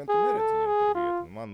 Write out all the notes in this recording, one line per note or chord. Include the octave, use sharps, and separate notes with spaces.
G#4
A4
G#4
F4